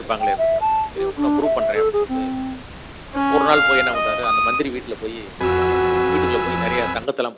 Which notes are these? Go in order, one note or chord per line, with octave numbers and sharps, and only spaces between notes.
G5
E5
A5
G4
D4
E5
E5
A4
G#4
C4
C#4
F5
D#5
D#6
F2 F#4 B4 G#5 E6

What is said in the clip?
இருப்பாங்களேன்னு இருக்காப்புல சரி உங்களை நான் ப்ரூவ் பண்ணுறேன் அப்படின்னு சொல்லிட்டு ஒரு நாள் போய் என்ன பண்ணுறாரு அந்த மந்திரி வீட்டில் போய் வீட்டுக்குள்ளே போய் நிறையா தங்கத்தெல்லாம்